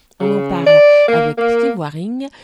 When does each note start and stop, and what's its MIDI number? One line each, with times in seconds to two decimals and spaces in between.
0.21 0.64 49
0.66 1.04 74
1.08 1.29 58
1.38 1.71 58